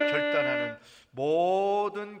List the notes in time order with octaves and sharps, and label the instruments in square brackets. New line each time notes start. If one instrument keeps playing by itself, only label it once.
[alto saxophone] D4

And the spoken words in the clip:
결단하는 모든